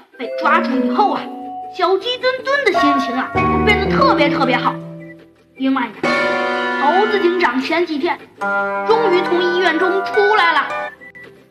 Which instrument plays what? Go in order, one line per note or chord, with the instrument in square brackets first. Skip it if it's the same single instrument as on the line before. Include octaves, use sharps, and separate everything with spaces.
[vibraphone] C5 E5
A#3 C#5 D#5
B3 B4
C#4
F#5
[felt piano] F5 C#6 A#6
D#2 F#4 F#5 C#6 C#7 D#7
F3
E3 D5
[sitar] A#3 D5 [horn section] B3 [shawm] F4 [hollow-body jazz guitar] F#4 C#5
[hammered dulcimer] G3
D#3
D5
B4
F5
F#5
G#5
D5